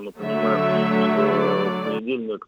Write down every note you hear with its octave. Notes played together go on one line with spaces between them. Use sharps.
D3 F#3 A3 E5
D5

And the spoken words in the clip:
мы понимаем, что в понедельник,